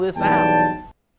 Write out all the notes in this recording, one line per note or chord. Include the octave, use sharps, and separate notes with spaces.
B1 E2 G3 G5 A5